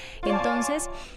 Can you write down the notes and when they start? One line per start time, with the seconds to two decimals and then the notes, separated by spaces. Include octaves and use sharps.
0.23 F4
0.26 C#5
0.29 D5
0.32 A5
0.35 G#5